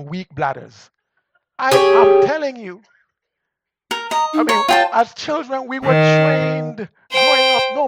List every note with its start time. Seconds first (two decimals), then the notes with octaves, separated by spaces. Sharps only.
1.71 G4 G#4 C#5
3.91 A#4
4.11 D#5 A#5
4.33 D#4
4.49 C#5 A#5
4.68 F4 C#5 G5 A5
5.84 D#3
7.11 C5 G5